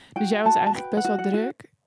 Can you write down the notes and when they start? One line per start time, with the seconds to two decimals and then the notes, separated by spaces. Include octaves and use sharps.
0.16 F#4 G5
0.45 F#4 A5
0.66 A5
0.75 B4 G5
0.97 F#5
1.05 F#4
1.19 F#5
1.34 F#4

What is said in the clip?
Dus jij was eigenlijk best wel druk.